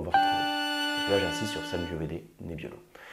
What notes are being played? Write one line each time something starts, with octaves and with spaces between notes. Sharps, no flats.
D4 G5 A5 F#6